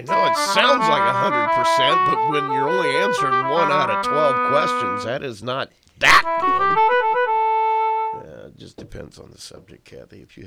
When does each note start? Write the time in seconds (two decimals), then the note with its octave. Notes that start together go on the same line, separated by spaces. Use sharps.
0.10 E4
0.37 D4
0.47 G3
0.55 A3
0.62 B3
0.78 A3
0.95 G3
1.13 G3
1.30 D4
1.46 E4
1.63 E4
1.90 F#4
2.15 A4
2.32 G4
2.49 A4
2.67 B4
2.93 B4
3.18 G4
3.30 G4
3.43 E4
3.56 G3
3.69 F#3
3.86 G3
4.04 B3
6.25 E4
6.43 F#4
6.60 G4
6.76 A4
6.89 B4
7.02 A4
7.15 B4
7.27 A4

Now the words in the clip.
I know it sounds like a hundred percent, but when you're only answering one out of twelve questions, that is not that good. uh, it just depends on the subject, Kathy. If you